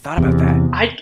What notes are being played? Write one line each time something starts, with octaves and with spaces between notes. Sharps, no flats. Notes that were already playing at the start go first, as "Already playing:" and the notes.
E2 C3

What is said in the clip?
thought about that. I